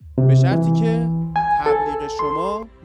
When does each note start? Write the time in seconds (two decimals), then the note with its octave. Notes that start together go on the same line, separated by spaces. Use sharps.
0.18 C3
0.52 E3
1.36 G#5
1.66 A4
2.19 C6